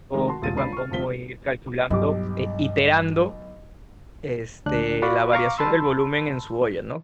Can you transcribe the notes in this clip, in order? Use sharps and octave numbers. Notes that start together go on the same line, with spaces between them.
C3 D#3 G#3
F#4 A5 C6
E1 A#2 G3 F4 A6 D#7
D#1 C#2 C#4 D4 B5 C7
C#6 F6
D#1 F3 C4 B6 G7
B1 G2 G4 D6
D2 D4 F#6
F#4 D5 F5 F#5 B5 C#6
F5 A#5 C#6 D6
A5 B5 C6 E6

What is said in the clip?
todos sepan cómo ir calculando, e iterando este, la variación del volumen en su olla, ¿no?